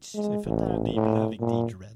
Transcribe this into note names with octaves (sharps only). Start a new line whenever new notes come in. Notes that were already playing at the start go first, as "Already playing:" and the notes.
G#3
A1
A2
A#2